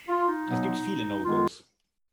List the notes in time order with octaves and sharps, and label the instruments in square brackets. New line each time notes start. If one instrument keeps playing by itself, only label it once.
[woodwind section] F4
D#4
B2 F#3 B3
D#3 G#3 B3 F4